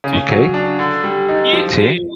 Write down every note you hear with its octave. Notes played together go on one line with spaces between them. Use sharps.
C#3
F#3
D4
D3
G3
D#4
F3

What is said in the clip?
¿sí? Ok. Y Sí. eh,